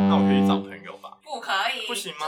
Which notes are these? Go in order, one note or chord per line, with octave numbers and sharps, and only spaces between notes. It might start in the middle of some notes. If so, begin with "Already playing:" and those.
Already playing: G2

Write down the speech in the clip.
那我可以去找朋友吧？不可以，不行吗？